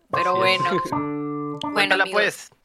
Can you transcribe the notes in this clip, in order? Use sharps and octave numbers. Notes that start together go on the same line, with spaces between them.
C5
D3 D4
D4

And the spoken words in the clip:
Pero bueno. Bueno, Cuéntala, amigos, pues.